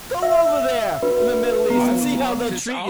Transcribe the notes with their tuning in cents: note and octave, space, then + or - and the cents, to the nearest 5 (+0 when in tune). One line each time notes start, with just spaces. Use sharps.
E5 +15 E6 +0
D4 +0 F#4 +0 B4 -20
B3 +0 A#5 +0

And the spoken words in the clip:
Go over there in the Middle East I and see how they'll to- treat I'll